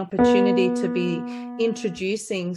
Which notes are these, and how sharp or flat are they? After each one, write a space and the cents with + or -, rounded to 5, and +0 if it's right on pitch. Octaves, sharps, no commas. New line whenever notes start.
B3 -25